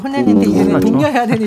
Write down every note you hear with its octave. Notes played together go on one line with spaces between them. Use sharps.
B2
G#2
G2
G#2
F#2